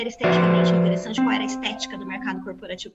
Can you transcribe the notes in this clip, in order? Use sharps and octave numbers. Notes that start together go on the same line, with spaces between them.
F3 F#4 B4 C5 D5 E5
C4